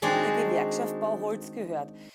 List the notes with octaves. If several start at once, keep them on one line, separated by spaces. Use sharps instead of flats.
D#3 G#3 C4 D4 F#4 G#4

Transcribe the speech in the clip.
der Gewerkschaft Bauholz gehört.